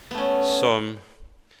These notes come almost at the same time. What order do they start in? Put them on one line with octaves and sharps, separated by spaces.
B3 A3 C#4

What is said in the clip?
som